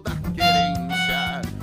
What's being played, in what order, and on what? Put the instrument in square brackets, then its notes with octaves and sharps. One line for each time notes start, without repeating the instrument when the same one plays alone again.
[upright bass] D#3
F3
[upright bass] F3 [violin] F5
[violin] F#5